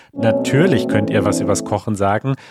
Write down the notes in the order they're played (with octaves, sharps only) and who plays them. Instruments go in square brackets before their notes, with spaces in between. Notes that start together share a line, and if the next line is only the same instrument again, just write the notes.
[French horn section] B2 F#3 A3 C4 C#4
A2 E3 A3 C4 C#4
D4